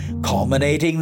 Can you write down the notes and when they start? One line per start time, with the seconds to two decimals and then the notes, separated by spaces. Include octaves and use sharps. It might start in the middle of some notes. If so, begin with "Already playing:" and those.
Already playing: F2 D3
0.08 A#3
0.29 G3
0.52 D3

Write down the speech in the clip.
culminating